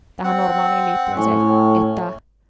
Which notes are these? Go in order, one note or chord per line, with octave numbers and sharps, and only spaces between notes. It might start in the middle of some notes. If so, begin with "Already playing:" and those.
C4 F#5
A2 C#4